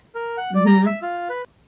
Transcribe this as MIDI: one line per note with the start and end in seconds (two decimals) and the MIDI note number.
0.15 0.37 70
0.37 0.51 78
0.55 0.63 74
0.66 0.82 82
0.86 0.99 76
1.02 1.28 65
1.29 1.42 71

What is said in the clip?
Mm-hmm.